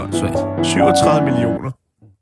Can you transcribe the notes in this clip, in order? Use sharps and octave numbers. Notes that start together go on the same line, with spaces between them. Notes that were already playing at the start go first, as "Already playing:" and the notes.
Already playing: G2
E3 B3 E4
G2 C#5
E3 B3 E4
F#2 D5 F#5
E3 A3 D4
F#2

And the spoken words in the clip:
åndssvagt. 37 millioner.